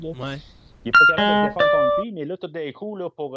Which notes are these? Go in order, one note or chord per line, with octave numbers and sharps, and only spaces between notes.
F6
G#3
D5